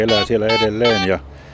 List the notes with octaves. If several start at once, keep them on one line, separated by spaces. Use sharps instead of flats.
F#4
A4
A4
G4